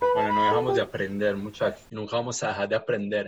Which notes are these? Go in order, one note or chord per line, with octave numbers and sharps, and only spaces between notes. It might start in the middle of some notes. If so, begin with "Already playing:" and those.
B4 B5
A5
B5
A4
G4